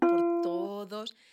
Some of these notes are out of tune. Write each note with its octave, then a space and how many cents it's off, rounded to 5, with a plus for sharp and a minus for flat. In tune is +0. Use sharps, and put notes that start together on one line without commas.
F4 -35